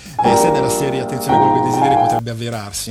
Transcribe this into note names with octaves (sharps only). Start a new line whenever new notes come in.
G#5
A#1 A#2 G3 A#3 G5 A#5
G#1 G#2 F3 G#3 G5 A#5
G5
F5 G#5
G5